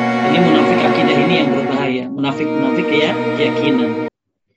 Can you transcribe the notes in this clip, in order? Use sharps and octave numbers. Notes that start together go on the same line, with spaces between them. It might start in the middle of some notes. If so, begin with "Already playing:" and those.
Already playing: B2 A#3 C#4 F#4
B2 A#3 D#4 A#4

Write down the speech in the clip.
ini munafik akidah ini yang berbahaya. Munafik munafik ya keyakinan.